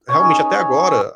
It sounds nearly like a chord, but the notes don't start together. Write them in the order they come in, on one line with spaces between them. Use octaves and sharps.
C#5 C#4 D#4 G#4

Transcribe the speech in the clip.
realmente até agora